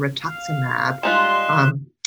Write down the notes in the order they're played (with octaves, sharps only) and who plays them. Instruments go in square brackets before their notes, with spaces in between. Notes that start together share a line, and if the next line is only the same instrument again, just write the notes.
[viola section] F5
[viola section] G3 C6 [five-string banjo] G#3 D#4 F4 [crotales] F#6 B6 E7